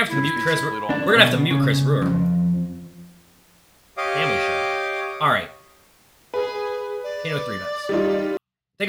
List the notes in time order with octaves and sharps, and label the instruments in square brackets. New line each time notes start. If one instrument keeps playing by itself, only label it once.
[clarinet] E4
[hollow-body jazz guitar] D4
B2
C#3
F2
[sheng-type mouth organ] G4 C#5 D#5 F5 D6 D#6
[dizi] G#4 [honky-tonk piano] B4
[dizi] D5
[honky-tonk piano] G3 D#4 F4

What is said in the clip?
have to you'll mute Chris. chip We're leader on the gonna have to mute Chris Brewer. Family show. All right. Chino three bets. Take